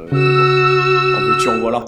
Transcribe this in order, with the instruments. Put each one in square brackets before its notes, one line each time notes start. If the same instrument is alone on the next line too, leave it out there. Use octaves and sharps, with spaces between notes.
[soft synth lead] C#3 [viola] F#4 [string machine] E6